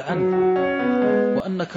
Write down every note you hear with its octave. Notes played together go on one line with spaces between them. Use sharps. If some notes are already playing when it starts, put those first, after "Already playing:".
F#3
F#4
C#4
B3
G#3